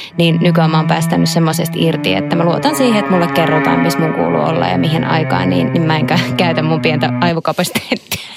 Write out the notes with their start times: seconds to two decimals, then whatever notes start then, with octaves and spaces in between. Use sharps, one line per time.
0.14 E3
1.79 D3
2.61 C#3
4.27 C3
5.93 B2
6.74 B2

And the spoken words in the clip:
Niin nykyään mä oon päästänyt semmoisesta irti, että mä luotan siihen, että mulle kerrotaan, missä mun kuuluu olla ja mihin aikaan, niin, niin mä en käytä mun pientä aivokapasiteettia.